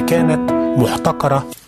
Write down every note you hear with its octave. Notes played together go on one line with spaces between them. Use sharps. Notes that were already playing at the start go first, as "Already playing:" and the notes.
Already playing: B3 E4
B3
E4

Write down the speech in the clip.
كانت محتقرة